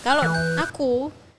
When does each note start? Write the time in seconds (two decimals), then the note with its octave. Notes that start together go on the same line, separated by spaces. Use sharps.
0.10 F#6
0.22 E3
0.34 G6